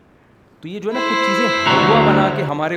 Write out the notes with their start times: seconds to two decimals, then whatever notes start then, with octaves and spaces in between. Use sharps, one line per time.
0.92 E4 C5
1.66 D2 F#4 A#5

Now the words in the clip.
تو یہ جو ہے نا کچھ چیزیں ہوا بنا کے ہمارے